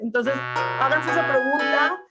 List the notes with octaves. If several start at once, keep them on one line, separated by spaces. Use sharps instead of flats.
B2
F3 G3 A#4
B3 F#4 G#4 G#5
C#4 A4 B4 D5